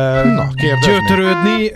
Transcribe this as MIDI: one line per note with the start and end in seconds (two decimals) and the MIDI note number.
0.14 0.42 76
0.57 1.17 82
1.25 1.55 65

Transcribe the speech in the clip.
Na, gyötrődni.